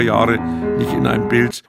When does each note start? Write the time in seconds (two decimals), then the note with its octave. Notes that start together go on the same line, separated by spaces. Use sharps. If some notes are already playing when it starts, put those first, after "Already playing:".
Already playing: F#2 E3
0.12 E2
0.37 E2
0.62 G#3
0.86 C2
1.11 G#3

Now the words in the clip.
Jahre, nicht in ein Bild,